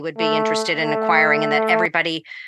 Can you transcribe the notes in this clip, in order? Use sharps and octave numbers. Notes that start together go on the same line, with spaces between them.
A3
A3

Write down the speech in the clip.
would be interested in acquiring, and that everybody,